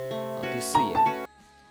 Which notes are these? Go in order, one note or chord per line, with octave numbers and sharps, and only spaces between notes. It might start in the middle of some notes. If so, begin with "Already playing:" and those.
Already playing: C3 C4
A3
C#4 F#4 B4
A3 A#5
A5
C#4 F#4 B4